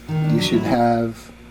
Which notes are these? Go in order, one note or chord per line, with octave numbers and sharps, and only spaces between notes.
D#3
D4
F#3
E4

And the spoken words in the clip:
you should have